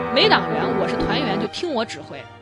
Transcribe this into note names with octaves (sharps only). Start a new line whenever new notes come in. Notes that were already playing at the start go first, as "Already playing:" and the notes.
Already playing: E2 B3
E2
A3
C3 B3
E3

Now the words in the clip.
没党员，我是团员，就听我指挥。